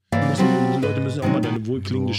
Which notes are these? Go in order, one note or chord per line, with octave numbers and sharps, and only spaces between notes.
G#2 E3 A#3 C#5 D5 F5
F#3 G3 B3 C4 F4 F#4
G#2 G#3 B4 D#5
D#3 F#3 G#3 C4 C#4
B2 D#3